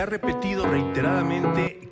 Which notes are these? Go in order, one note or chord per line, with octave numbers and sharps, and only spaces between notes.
B3
F#2
C#3
E3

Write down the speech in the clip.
ha repetido reiteradamente